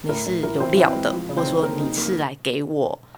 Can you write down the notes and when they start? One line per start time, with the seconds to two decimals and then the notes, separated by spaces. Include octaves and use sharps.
0.09 A2 A#4
0.26 A2
0.43 E3 A#4
0.60 E3 C4 C5
0.77 E3 B4
0.87 C4 C5
0.95 G#3
1.12 F3
1.29 C#3
1.37 C4 C5
1.46 D#4
1.63 A#3 A#4
1.80 D#4
1.97 A#3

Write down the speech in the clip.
你是有料的，或者说你是来给我